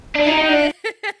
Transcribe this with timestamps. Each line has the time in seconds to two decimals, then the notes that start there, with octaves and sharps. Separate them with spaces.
0.15 D4
0.26 D#4
0.37 D#4
0.49 D4